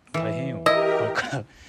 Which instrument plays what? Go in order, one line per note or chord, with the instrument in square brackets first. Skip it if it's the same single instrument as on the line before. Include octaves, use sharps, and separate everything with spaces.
[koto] E3
[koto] E4 [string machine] G4 A#4 [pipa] D#5